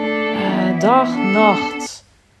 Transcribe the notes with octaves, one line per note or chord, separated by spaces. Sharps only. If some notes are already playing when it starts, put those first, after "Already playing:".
Already playing: A3 D4 A4 D5
E3 B3 E4
B3 D4 A4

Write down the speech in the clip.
uh, dag, nacht,